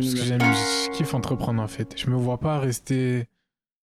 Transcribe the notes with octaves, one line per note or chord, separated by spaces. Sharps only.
C#4 F4 A#4 F#5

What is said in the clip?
que numérique. j'aime, je kiffe entreprendre en fait. Je me vois pas rester